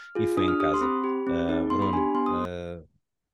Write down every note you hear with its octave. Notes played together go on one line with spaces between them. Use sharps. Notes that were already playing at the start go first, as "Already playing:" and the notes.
Already playing: F6
F4 G#4
D4 D#6
F6
G4 D#6
C6
C4 B5
G4
C4
D#4 G#4
B3 C6
B5
D4 G4 G#5
B3 C6
D#6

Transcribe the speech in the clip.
e foi em casa. Uh, Bruno, uh.